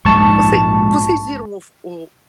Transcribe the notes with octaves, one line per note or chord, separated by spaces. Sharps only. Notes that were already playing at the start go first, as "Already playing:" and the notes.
A#1 G#2 G#3 A5 C#6